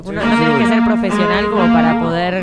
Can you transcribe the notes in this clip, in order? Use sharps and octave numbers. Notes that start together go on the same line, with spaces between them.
A#3
G#3
A#3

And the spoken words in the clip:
Uno- sí, no sí, tenés que ser profesional como para poder...